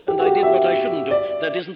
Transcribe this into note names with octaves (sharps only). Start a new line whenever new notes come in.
G4
F#4
G4
E5
D5